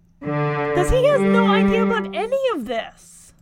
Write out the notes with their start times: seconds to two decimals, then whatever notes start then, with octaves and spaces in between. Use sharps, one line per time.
0.24 D3
1.09 G3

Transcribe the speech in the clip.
Because he has no idea about any of this.